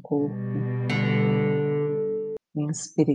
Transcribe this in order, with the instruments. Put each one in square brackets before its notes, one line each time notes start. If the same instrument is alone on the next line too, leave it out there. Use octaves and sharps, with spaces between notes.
[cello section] B2 G3
[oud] D3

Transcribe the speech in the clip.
corpo, Inspire